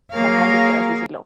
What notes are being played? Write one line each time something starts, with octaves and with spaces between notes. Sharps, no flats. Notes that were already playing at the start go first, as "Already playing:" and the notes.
F#3 A#3 G#4 A#4 C#5 F5